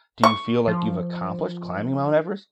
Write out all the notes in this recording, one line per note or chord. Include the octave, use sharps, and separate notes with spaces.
C#6
F3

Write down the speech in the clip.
do you feel like you've accomplished climbing Mount Everest?